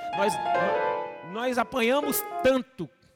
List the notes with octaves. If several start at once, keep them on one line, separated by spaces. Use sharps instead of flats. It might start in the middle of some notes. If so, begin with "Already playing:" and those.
Already playing: F5
G#5
A5
G#5
F5
C5
D5
A4
B4
G#4
F4